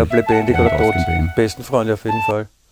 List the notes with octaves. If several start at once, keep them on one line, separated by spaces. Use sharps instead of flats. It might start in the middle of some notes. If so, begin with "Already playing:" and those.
E5
A5
F#5
F#5
E5
F#5
A5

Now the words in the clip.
ob lebendig oder tot. Besten Freunde auf jeden Fall.